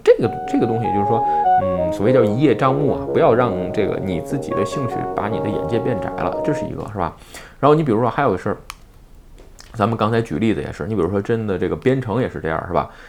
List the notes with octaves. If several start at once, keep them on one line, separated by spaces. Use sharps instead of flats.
D#2 F#5
C#3
D#2
D#2 G#5
C#3
D#2
F#3 F#5
C#5
F#3
D#4
G#2
G#2
D#3
G#2
C#2
C#3
C#2
F#2
D#3
F#2
D#2
C#3
D#2
F#2 C#5
C#3 C#5
F#2 F#4
D#2
D#3 C#4
D#2 C#4
F#3
F#3
F#2
C#2 D#4
C#3